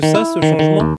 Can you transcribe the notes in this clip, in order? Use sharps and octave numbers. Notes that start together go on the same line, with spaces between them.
D#3
E4
D#3
D#3
D#2